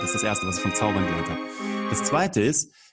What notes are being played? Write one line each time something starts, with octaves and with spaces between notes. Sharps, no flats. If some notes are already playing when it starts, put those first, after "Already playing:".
Already playing: C4 F4 C5 D#6
C4 D#4 G#4
C#6
G#3 C4 G4 C#6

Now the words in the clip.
Das ist das Erste, was ich vom Zaubern gelernt habe. Das Zweite ist,